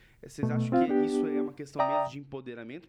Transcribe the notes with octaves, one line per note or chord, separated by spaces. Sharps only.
B2 A3
C4 F4 F5
B3 D4 G4
D5 E5 G5 A#5 D#6